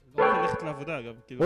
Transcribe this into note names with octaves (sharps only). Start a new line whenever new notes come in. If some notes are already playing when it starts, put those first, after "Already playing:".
A4 B4 C#5 G5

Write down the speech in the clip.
לא רק ללכת לעבודה גם, כאילו...